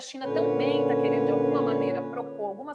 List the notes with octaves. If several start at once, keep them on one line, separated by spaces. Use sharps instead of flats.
A#2 D3 C#4 B4 C#5